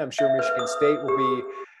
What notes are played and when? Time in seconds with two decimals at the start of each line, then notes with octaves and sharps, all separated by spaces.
0.19 E5
0.39 B4
0.59 D#6
1.08 G4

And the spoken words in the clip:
I'm sure Michigan State will be